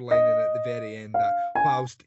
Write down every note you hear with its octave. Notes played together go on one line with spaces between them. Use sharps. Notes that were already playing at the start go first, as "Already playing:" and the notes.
D#5
F5
G#5